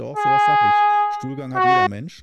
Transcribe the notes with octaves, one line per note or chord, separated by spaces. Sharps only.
G#4
F#4